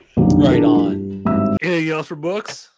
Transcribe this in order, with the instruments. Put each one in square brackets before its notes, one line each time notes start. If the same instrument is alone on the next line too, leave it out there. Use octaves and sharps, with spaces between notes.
[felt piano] F1 A#1 F#2 B2 D#3 D4
B2 D4 E4 F4 G#4 A#4
G2
G#1 G2 E5 E6